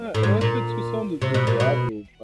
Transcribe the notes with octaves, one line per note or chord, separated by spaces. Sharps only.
A2
G#2
A#2
C3
B2
A#2
B2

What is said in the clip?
Né? eu acho que a discussão do, do Diablo,